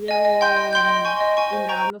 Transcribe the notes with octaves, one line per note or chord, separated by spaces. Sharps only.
D#5 G#5
D#5
G5 C6 G6
D#5
G5 C6 G6
D#5
G#5 C#6
D#5
G#5 C#6
C5
G5 A#5 C#6 G6